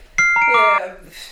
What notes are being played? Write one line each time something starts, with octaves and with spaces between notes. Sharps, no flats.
F6 C7
A#5
D7
D6